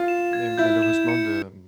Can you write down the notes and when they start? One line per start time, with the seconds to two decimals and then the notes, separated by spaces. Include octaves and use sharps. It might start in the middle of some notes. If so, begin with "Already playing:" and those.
Already playing: F4
0.08 E7
0.33 G#6
0.58 E4 G6
0.82 E7
1.08 C#7